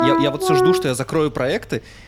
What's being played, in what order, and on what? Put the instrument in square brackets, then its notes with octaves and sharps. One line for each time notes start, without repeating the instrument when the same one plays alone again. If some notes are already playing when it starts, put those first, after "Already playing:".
Already playing: [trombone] E4
F#4